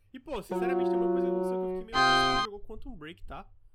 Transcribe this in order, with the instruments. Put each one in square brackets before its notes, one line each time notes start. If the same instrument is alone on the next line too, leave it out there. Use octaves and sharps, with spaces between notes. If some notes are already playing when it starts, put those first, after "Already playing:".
[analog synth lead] F#3 [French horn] F4
[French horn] C3 [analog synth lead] F4 [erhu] G5 [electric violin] C6 D#6